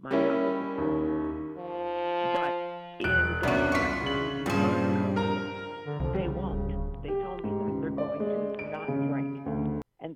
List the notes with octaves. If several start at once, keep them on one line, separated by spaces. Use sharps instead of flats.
G3 C#4 E4 G4 A#4 D#5
D#2
F3
E1 F#6 D7
C2 B3 C#4 D4 F#4
E2 F4 C#6 B6
C#3 F#7
G2 A#2 C#3 F3 C4
A#4 A#5
D3
C2 F3
C#3 G3
D1
G4
G#2
C#2
D5
G#3
D7
C#3
D2